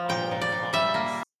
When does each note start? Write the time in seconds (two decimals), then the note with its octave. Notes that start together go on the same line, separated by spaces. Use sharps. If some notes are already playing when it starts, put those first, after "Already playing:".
Already playing: F3
0.09 A#2 G5
0.31 A#2
0.41 D5
0.52 A#2
0.73 G3 E5
0.94 A#3